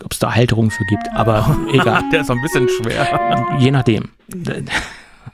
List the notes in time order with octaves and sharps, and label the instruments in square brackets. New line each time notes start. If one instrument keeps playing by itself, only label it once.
[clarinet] A#5
A#3
A3
E4
F#4
C#4
A#5
F#4
[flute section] F4 D5